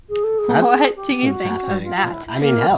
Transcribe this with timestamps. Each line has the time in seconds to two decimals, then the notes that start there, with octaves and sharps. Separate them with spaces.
0.09 G#4
0.23 A4
0.38 G#4
0.96 G4
1.25 F#4
1.83 F4
2.12 E4
2.26 E4
2.41 A#3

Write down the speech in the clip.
That's what do you think of that? stuff. I mean, hell.